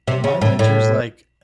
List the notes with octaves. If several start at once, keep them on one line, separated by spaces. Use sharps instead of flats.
C3
C#3
A2
A2